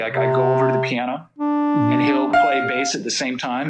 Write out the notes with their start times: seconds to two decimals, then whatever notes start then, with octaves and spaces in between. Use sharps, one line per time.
0.11 C3
1.39 D4
2.33 F5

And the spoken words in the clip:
Like I go over to the piano and he'll play bass at the same time.